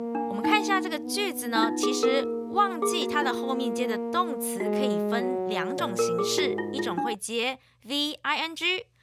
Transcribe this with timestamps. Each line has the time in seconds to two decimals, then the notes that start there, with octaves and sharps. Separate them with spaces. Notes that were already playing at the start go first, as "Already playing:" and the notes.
Already playing: A#3
0.15 D4
0.44 D#4
1.04 B3
1.55 D#4
1.63 F4
1.83 G#4
2.03 A#4
2.23 A#3
2.82 G#4
3.02 F#4
3.22 F4
4.60 G#3 F#4
5.20 F#3
5.79 A#2 D5
5.99 A#4
6.19 G#4
6.38 G#2 F#4
6.58 F4
6.78 F4
6.98 D4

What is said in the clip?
我们看一下这个句子呢，其实忘记它的后面接的动词可以分两种形式，一种会接 v i n g，